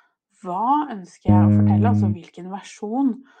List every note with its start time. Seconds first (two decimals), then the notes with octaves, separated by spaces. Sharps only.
1.28 G#2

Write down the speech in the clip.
hva ønsker jeg å fortelle, altså hvilken versjon